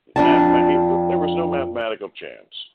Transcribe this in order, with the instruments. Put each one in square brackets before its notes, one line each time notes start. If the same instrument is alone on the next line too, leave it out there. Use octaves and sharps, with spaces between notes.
[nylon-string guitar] F2 D4 A5